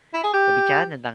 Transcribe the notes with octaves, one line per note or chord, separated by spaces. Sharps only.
E4
G#4
G4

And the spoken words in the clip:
berbicara tentang